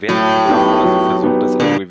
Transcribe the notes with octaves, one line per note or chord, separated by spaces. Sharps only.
A2 F#3
B3 D#4 G4
F#3
B3 D#4 G4
A#2 D3